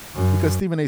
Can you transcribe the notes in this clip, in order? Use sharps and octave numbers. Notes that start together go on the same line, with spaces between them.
F#2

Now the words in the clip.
because Stephen A.